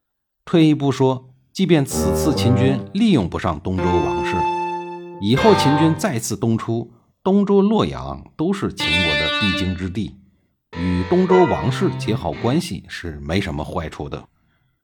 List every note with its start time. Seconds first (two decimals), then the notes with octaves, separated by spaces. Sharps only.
1.91 D#2
2.33 G2
3.78 F3 A5
5.36 G1 G2 F3 A#4 C5
8.80 D4
10.73 A4 B4
11.30 A#4 D#5 B5
11.60 C3
12.33 A2 G3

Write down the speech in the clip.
退一步说，即便此次秦军利用不上东周王室，以后秦军再次东出，东周、洛阳都是秦国的必经之地。与东周王室结好关系是没什么坏处的。